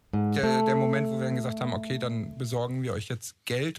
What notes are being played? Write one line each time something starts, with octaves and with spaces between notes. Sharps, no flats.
G#2
A3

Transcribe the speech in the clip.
der, der Moment, wo wir dann gesagt haben, okay, dann besorgen wir euch jetzt Geld